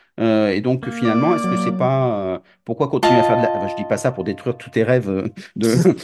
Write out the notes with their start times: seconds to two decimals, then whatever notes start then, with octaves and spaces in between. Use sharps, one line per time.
0.83 A#3
1.05 D5
1.44 F#3
3.03 F4 D#5 A5